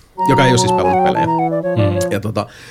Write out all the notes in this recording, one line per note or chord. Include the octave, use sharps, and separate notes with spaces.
F#3 A#5
A#5
A5
G#5
F#5
G5
E3 A5
A#5
F#5
D5
F3 C#5
D5
C#5